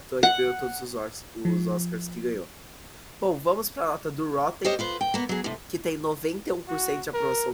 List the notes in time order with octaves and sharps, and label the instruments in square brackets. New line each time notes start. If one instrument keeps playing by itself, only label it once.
[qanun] F#5
[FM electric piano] F3
[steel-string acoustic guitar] G4 A#4 C5 C#5 D#5
F4 B4 C5
G5
A#3 B3
F#3 G#4
A2 C3
[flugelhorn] F#4
A#4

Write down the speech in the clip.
toa que ganhou todos os, Os- os Oscars que ganhou. Bom, vamos para a nota do Rotten, que tem 91% de aprovação